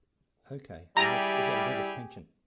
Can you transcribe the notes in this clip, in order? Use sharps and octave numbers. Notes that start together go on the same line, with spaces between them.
G3 E4 G4 G#4 A#5